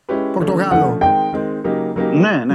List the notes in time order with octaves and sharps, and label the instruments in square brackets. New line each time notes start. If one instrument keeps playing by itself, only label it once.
[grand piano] G#3 C#4 E4 G4 B4
D3 F3 A3 C#4
[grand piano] D3 F3 A3 C#4 [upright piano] F#5
[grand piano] D#3 G#3 C4 D#4 [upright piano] G5
[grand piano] D#3 G#3 C4 D#4
C#3 F#3 A#3 D#4 G4
C#3 F#3 A#3 D#4 G4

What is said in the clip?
Πορτογάλο. Ναι, ναι.